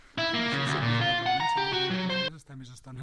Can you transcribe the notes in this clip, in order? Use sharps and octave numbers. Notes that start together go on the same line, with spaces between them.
E4
A#3
C#3
D2
A#2
F4
F#5
A#5
G4
F#4
F#3
C5